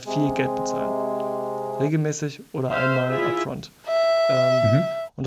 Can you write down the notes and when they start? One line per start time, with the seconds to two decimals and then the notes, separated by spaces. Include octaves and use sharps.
0.06 C3 G#3
2.68 C5 E5 F5
3.07 E4 F4 G#4 E5
3.88 E5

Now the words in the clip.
viel Geld bezahlen. Regelmäßig oder einmal upfront. Ähm, mhm. Und